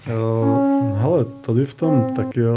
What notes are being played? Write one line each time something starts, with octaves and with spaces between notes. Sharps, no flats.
C#4
C4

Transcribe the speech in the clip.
Uh, hele, tady v tom taky,